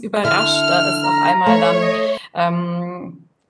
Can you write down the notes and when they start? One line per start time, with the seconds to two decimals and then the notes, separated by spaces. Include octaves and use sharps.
0.24 D3 E4 E5 F6
1.04 A#5
1.46 A3 C#5
1.81 D#5